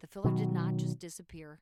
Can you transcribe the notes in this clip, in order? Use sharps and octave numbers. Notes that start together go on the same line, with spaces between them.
B2 D#3 F#3